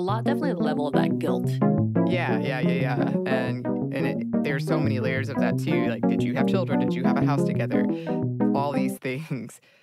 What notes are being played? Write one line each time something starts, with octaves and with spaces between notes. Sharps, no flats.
B2
F#3 A#3
F3
A3 C4
C3
E3 G3 B3 E4
B2
F#3 B3
C3
D#3 G#3 C#4 F4
A2
F3 A#3 C#4 E4
B2
F#3 A3 D4
D3
F3 G#3
C#3
F3 G#3 C#4
F#3
A3 C4 E4
B2
G3 B3 D#4
C#3
E3 G#3 C#4
A#2
G3 A#3 D#4
D#3
G3 C4 E4
A2
E3 A3
A2
F#3 B3 E4
C3
F3 A#3 D4 F4
A#2
F#3 A#3 C#4
B2
G3 A#3 C#4
B2
F#3 B3 D4
F3
G#3 B3 E4
C#3
F3 G#3
B2
G#3 B3 D4
E3
G3 B3 D#4
B2
G#3 B3 D#4
B2
G3 C4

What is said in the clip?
lot, definitely a level of that guilt. Yeah, yeah, yeah, yeah. And and it, there's so many layers of that too. Like, did you have children? Did you have a house together? All these things